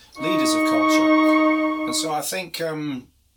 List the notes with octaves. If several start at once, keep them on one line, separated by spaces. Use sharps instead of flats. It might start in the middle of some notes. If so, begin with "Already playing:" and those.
D#4 C#6